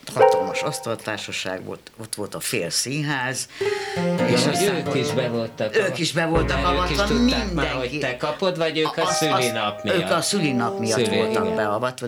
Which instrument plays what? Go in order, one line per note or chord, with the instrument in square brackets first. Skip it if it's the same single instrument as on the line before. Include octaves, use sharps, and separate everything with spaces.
[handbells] A4 B4 C5 G5 A#5
[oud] G4 G#4
F3
A#3 B3 D4
F4
D3
D#3
[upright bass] A#1 [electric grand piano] F#2 C#3
[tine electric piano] D#5 G5
[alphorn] G3
A3